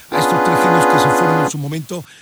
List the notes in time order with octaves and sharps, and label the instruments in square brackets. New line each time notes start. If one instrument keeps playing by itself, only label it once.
[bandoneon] B3 C#4 D4 F4 G#4 B4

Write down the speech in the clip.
estos tres genios que se fueron en su momento